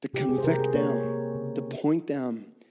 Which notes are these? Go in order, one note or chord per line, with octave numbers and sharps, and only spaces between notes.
C3 G4
G#4
C5
C3 A#4
G#4
A#3 C#5
A#3
C#3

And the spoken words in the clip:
to convict them, to point them